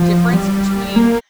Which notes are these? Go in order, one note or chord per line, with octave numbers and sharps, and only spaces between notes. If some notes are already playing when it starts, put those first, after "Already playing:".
Already playing: F3
G3
A#3